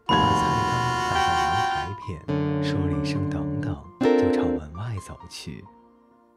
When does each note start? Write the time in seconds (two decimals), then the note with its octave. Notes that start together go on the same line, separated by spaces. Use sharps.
0.09 F1 D#2 F4 F#4 B5 G#6
1.15 G5
2.28 F#2 D3 C#4
4.01 C4 D4 F4 F#4 A4 A#4